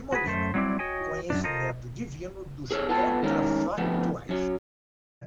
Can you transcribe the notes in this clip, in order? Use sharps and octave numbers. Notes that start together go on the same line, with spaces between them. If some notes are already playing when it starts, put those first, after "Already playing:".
F#4 G#4 B4
F#2 A3 C5
F#3 G3 C4 E4 D5
F#4 C#5 D#5 G5 G#5
F#2 C3 D4
F4 A4 A#4 C5 D#5
G#4 A4 C#5
B3 F4 A4 A5
D#3 G#3 C#4 A#4
D3 F3 A3 B3
F#2 F#3